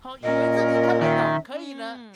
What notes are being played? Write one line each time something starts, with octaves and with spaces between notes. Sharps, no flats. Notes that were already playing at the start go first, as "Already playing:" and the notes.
A#2 C#4 A#4 D#5
D#3 E5